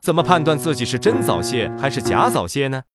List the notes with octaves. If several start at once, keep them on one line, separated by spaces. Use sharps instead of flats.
B2
A2
A#2
A#2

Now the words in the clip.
怎么判断自己是真早泄还是假早泄呢？